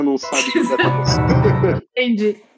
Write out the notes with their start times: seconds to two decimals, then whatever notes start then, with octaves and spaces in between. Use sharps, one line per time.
0.23 B4 E5 C6
0.66 B5
0.82 C3 G#3 F#4 D5
1.06 A1 D#2 B2 G3 E5 F#5
1.27 C3 F#3 B3 G5 D6
1.42 F#1 A4 D6 A#6